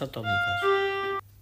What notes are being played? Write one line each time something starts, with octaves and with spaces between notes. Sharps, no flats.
F5
G4